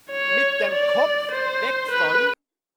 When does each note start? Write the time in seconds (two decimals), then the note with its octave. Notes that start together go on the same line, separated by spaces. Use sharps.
0.11 C#5
0.71 D5
1.31 C5
1.91 B4